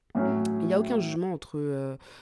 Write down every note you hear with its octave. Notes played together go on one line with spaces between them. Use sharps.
A2 F#3 C#4